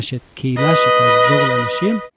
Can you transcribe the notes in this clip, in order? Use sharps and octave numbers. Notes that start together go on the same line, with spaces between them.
B4 D#5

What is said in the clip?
שקהילה שתעזור לאנשים,